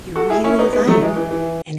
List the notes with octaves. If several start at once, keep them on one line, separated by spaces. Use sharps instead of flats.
F#4 A4
E4 G#4
C#4 E4
B3 D#4
G#3 B3
F#3 A3
E3 G#3
E3
E3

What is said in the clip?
you really like. And